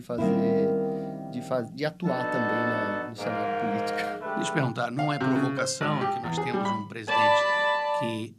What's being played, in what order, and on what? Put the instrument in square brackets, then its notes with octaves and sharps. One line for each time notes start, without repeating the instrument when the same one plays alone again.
[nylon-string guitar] D#3 G3 A#3 C4 C#4 E4
[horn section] B3 D4 D#4 F#4 A4 A5
G#2 A#3
D3 G#3 A3 G4 B4
[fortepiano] F5
C3
C#3
C5
G#1
G4
E2
G#4
G3
B5
[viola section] D5 A5 B5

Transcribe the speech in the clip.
fazer, de, faz, de atuar também na, no cenário político. Deixa eu perguntar, não é provocação que nós temos um presidente que